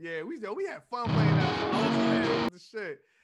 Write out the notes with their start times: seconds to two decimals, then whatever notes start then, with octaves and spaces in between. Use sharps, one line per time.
1.06 G2 B2 D#3 G3
1.40 D4 E4 F#4 G#4 F#5
1.73 A#3 C#4 E4
2.24 A#3 E4 G4 A#4